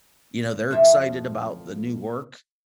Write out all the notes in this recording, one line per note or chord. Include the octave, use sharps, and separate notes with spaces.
F2 F3 E5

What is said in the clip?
You know, they're excited about the new work.